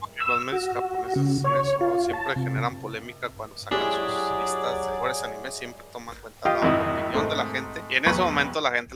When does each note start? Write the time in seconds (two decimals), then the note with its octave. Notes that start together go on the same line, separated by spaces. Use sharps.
0.20 E6
0.52 F#4
1.16 C#3
1.44 C#5
1.81 F4
2.13 A5
2.36 C3
3.71 F#3 G#3 D4 E4 G4 G#4 C#5 D5
6.45 F4 G4 D#5 F5 G5
6.62 G#1 F2 C3 D#3 E4 D#5
7.14 G#2 A3 C4
8.06 B1 E2 B4 C#6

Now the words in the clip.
los medios japoneses hacen eso, siempre generan polémica cuando sacan sus listas de mejores animes, siempre toman en cuenta la opinión de la gente y en ese momento la gente